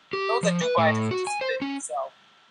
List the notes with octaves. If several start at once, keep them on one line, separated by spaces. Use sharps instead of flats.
G4
F3
B4
A2
F#4
G#5
C5
C#4